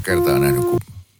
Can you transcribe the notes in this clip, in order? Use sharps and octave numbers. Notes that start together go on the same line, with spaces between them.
F4
F4